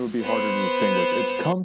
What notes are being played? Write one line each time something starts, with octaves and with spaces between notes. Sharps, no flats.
B3 C5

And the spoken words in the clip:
would be harder to distinguish. It's come